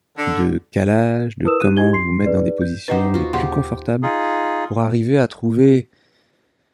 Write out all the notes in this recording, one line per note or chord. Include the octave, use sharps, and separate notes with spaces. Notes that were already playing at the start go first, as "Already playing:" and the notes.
D3
E4 A#4 B4 D#6 E6 E7
G4 F#6 D#7
E4 G4 D#5 G#5 G#6 G7
C6 C7
D#4 G#4 B4 D5
G6
D#4 G4 B4 C5 D#5 F#5
D#2 F4 F#4
D#2 A#2 C#3 G4 F#5 C6
D#4 F4 G#4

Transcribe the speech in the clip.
de calage, de comment vous mettre dans des positions les plus confortables pour arriver à trouver